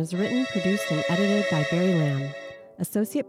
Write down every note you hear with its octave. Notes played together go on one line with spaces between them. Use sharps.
C#5 E5 A#6